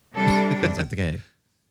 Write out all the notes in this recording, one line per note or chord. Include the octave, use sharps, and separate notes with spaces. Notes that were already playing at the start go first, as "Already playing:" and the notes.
C3 G3 D4 A4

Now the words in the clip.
og han har sagt, det kan jeg ikke.